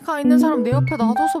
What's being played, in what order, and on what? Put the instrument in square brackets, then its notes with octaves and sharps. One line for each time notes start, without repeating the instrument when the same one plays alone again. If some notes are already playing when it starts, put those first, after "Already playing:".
[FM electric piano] B3
D#4
B4
C3
C#7
A3
G5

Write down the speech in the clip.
가 있는 사람 내 옆에 놔둬서